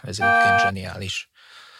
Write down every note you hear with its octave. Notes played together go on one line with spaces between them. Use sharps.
A#3 G5